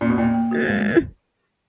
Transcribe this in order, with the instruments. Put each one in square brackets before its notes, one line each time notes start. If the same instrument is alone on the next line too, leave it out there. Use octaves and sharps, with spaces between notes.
[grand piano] A#2 [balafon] C#4
[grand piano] B2
[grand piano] A#2 [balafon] A#3
[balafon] A#3
F#4
G#3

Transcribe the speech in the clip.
mm,